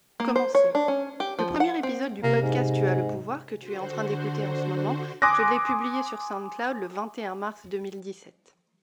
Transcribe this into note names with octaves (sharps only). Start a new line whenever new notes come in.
A#3
C5
C#5
D4
C#4
G4
F3
F#5
C4
C3 A#3
G#2
D3 F#4 C5
G#5 C6 D6 D#6 F#6 A#6